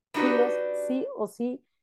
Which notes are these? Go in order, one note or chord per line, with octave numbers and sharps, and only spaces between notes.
G3 D4 D#4 F#4 G4 B4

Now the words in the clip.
kilos sí o sí,